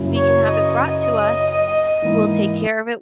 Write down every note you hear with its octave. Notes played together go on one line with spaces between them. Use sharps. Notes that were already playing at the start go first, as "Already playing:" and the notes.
Already playing: F#2 C#3 F#3 A#3 E4
C#5
D#5
D#5
G#2 E3 A#3 E4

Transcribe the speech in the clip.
We can have it brought to us We'll take care of it.